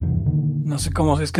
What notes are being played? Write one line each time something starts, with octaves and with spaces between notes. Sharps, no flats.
E2 G2 C3 E3
A#2 D3 D#3 A#3
F1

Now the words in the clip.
No sé cómo, es que